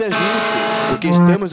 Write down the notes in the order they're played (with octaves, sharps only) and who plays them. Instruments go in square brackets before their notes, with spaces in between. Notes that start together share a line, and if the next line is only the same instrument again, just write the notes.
[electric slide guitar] A3 G#4
[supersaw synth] F3